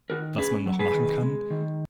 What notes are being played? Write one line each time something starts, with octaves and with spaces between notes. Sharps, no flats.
D#3 F#4 A#4
C#4 G#4 B4
F#3
G#4 B4
D#3
G#3
D#3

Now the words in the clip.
was man noch machen kann.